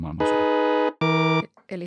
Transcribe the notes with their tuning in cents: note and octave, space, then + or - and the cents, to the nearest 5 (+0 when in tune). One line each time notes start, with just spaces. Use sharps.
D#4 +0 G#4 +20 B4 +0
E3 -40 A#4 +0 D6 +0